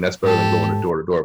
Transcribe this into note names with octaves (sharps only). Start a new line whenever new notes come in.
G#2 G4 A4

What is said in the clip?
That's better than going to door to door.